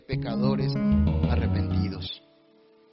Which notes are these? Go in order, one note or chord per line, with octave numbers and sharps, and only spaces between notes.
C#3
G#3
C#3
C#3
G#3
D#2
D#2
D#2
F#2
D#3
F#2